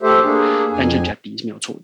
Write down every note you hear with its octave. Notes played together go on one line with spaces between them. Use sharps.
A3 G4 A4 C5 E5
A#3 D4 G#4
F2 G#5